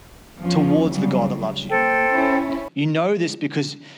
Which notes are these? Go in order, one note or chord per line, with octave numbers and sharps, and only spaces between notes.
E2 F3 C#4
C#3 F#3 G3
A#3 A4 C5 G5
C#4 E4